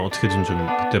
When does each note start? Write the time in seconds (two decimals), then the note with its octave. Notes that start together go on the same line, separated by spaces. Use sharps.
0.11 D4
0.30 A4
0.48 B3
0.59 B4
0.68 B3 D4 D5